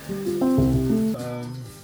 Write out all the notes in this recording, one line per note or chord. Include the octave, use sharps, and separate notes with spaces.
G3
F4
C4
C2
C3
A3